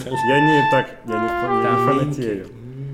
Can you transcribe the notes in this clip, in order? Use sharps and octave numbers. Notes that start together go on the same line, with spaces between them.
A5
F4
G4